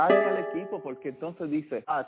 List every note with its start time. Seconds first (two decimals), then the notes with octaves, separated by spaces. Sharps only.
0.10 G4 G#4 D5 E5